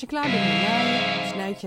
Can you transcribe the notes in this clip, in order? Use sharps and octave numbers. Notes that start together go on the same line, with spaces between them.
F2 G#2 C#3 G3 E4 E5 F5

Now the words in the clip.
je klaar bent met naaien, snijd je